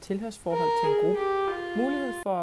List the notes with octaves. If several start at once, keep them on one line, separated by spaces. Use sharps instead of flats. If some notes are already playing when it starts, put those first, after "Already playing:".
A#4
G#4
G4
F4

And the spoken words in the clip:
tilhørsforhold til en gruppe, mulighed for